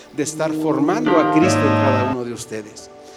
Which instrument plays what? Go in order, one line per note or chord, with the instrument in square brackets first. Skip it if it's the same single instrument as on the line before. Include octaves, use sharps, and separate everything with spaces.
[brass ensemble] D#3
[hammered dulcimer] F3 [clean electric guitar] D4 G4 A#4
[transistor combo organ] G#2 D#4 E5 [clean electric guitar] A#3 C#5 D5